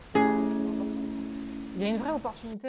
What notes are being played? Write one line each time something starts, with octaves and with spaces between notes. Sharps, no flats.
A3 C#4 E4 G#4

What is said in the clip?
que c'est vraiment une chose importante. Il y a une vraie opportunité